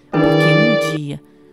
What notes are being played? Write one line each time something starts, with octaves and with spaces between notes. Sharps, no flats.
D#3 C#4 D4 E4 G#4 A#4 B4 D5